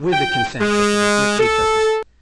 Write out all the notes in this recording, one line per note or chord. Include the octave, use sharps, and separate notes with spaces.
G5
G#3
A4